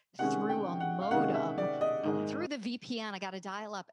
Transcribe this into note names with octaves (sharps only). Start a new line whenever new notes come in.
C3 D#3 G#3 C#4 F#5
G5
F#5
F5
C3 D#3 G#3 C#4 F#5
E5
D5
D#5
G#2 D#3 G#3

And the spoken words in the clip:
through a modem Oh through the VPN, I got to dial up.